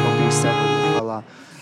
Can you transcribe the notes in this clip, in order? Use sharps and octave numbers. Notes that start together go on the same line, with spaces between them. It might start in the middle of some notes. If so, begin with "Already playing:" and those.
Already playing: A#2 D3 G#4
D3
D3 G#4
D#3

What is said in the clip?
бабуся виїхала